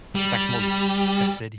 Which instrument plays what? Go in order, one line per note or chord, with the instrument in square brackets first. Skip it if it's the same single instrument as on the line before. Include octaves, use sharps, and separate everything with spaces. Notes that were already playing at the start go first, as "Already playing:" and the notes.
[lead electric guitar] G3